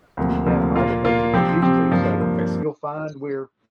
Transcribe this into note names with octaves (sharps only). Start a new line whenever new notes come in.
D2 C3 F3 A#3
D2 C3 F3 A#3
A#2 A#3 F4
A#2 A#3 F4
C3 F3 C4 G4
C3 F3 C4 G4
G2 F3 A#3
G2 F3 A#3